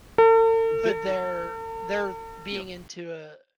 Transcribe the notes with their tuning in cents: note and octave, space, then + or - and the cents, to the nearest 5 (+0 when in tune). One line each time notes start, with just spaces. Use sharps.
A4 +45